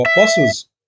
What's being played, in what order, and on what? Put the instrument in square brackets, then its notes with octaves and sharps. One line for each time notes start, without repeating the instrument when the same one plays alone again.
[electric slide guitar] E5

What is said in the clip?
apostles.